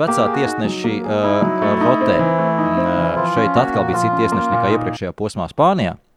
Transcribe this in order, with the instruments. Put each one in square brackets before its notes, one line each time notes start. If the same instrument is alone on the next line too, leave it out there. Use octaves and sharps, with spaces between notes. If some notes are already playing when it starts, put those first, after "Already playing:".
[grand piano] A#3 [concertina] G4
[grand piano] G#4
[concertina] F#4
[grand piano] D#4
F#3
A#3
G#4
[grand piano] D#4 [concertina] E4
[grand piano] F#3
A3
D#4
C4
E3
A3
D#4
C4
E3
[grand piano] F3 [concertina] F4
[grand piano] C#4
[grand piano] A#3 [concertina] F#4
[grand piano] A#2
[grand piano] F3 [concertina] F4
[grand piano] C#4
A#3
A#2
D#4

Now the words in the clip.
Vecā tiesneši uh, rotē. Mm, šeit atkal bija citi tiesneši nekā iepriekšējā posmā Spānijā.